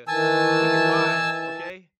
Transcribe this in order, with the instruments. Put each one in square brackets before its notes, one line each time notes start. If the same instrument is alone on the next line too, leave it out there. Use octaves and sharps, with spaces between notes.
[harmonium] D#3 E3 [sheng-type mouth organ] G#5 A5 E6